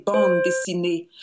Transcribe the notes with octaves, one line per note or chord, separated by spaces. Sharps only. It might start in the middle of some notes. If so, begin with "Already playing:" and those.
C5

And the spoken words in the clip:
bandes dessinées,